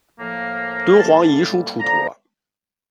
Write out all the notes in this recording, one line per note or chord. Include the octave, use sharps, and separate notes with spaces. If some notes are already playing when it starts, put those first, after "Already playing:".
A2 F3 A#3
A2 G3 A#3 A5
D3 F3 A#3 A#5